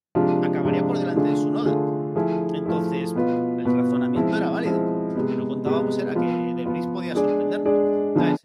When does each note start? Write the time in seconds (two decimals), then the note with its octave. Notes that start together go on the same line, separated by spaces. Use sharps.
0.15 C3 F3 G#3 D4 F4
0.65 C3 F3 G#3 D4 F4
1.16 D3 A3 D4 F4 G#4
1.65 D3 A3 D4 F4 G#4
2.16 F3 A3 E4 G#4
2.66 F3 A3 E4 G#4
3.15 B2 B3 F4 B4
3.65 B2 B3 F4 B4
4.15 F3 G#3 C4 E4
4.65 F3 G#3 C4 E4
5.15 C3 G#3 B3
5.66 C3 G#3 B3
6.15 F3 B3 F4
6.65 F3 B3 F4
7.15 G#3 D4 G#4 D5
7.65 G#3 D4 G#4 D5
8.15 D3 F3 B3 D4 G#4